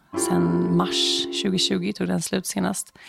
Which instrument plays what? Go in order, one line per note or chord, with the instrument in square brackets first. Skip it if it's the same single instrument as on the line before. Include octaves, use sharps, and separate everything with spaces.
[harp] C#4 E4 F4 G4 A4